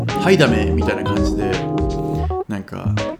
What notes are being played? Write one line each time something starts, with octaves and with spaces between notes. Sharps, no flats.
G2
G3 D#4
G2
D#3 G3 C4 D#4
F1
D#2 D#3 G3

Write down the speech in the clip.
はいダメ」みたいな感じでなんか